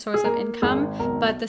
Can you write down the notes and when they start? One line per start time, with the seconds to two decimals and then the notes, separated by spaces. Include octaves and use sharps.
0.14 G#4
0.24 A#3 A#4
0.62 G#1 G#4
0.99 B1 A#4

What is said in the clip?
source of income. But the